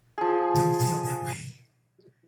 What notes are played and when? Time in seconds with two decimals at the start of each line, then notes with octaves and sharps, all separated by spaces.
0.18 F3 G#4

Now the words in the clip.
Don't feel that way.